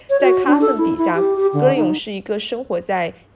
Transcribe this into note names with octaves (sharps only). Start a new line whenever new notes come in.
C#5
F#4
D4
A4
E4
E4
G4
G4
D3
D#4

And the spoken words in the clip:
在卡森笔下，格雷勇是一个生活在